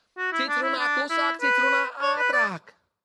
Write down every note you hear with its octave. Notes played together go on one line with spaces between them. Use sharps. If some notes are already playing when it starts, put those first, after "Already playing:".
F#4
E4
D4
E4
D4
E4
B4
C#5
B4
D5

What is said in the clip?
Cits runā klusāk, cits runā ātrāk.